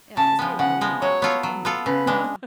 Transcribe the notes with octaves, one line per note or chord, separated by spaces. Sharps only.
C#3 A5
F3 G#3 B3
C#3 F#5
F3 G#3 B3
F#3 C#5
B3 F4 A4
F#3
B3 F4 A4
C#3 B4
G#3 D4